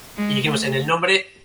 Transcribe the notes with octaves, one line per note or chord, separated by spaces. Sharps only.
G#3
A3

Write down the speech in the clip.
y dijimos en el nombre,